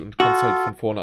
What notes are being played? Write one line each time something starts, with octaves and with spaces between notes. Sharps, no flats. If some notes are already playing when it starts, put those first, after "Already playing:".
F4 F#4 A4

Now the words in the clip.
und kannst halt von vorne